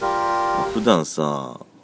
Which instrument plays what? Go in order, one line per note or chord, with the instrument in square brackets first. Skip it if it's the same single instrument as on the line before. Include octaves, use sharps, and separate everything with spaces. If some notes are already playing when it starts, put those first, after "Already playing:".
[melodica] G3 F4 G4 A#4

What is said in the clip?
まあ普段さ